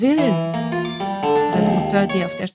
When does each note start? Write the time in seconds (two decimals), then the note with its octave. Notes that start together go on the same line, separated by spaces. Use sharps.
0.18 E3
0.54 A#3
0.72 F4
0.85 D6
1.00 G3
1.23 D3
1.36 D4
1.53 C#2
1.66 D#2
2.10 C#5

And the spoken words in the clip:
Willen! Ihre Mutter, die auf der